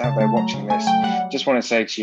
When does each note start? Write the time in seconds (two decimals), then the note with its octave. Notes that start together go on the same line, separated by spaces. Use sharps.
0.04 C#3 A5
0.20 A3 A5
0.37 F#3 A#5
0.54 C#3
0.70 A3 G#5
0.87 F#3 G5
1.03 G3 F#5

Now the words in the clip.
out there watching this, just want to say to